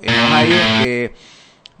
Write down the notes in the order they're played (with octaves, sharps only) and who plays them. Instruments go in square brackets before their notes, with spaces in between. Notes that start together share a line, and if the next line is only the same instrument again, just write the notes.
[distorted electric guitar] A#2
A2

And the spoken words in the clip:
en Ohio que